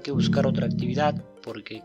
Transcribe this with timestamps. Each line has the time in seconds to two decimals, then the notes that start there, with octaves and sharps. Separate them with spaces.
0.13 D2 A2 D3 F3 F#3 A3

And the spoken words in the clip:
que buscar otra actividad, porque